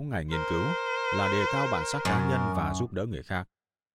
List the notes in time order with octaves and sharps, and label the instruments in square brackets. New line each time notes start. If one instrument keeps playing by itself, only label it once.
[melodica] A#4 [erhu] C5
[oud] F#2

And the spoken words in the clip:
ngày nghiên cứu là đề cao bản sắc cá nhân và giúp đỡ người khác.